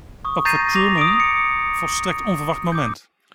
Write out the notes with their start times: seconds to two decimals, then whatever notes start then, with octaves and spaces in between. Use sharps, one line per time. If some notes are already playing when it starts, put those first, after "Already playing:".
0.25 C#6 D#6
0.45 A#5 G6 A6 A#6 C7 D#7
0.75 D6 A#6 F7
0.98 D#6 D7
1.20 C#7
2.72 D6 G6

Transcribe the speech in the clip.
ook voor Truman, volstrekt onverwacht moment.